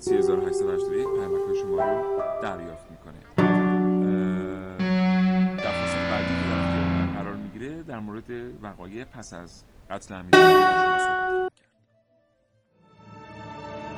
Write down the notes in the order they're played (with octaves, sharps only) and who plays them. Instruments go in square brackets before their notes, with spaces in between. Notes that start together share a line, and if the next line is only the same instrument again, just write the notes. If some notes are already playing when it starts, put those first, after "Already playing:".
[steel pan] F#4 [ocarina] G4
[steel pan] A4 C6
E5 G5 B5
D#5 E5 D6
[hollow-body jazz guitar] F#3 D4
[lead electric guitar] F#3
F2 D5
[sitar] F#4